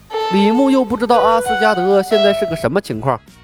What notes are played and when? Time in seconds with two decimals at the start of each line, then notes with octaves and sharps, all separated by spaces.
0.12 A4
1.12 B4
1.45 F#5
2.11 E5